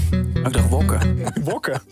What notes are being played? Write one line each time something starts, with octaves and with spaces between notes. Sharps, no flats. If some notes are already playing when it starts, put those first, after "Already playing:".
Already playing: E2
B2 F#3
B2 E3
E2 F#3
B2 G3
B2 F#3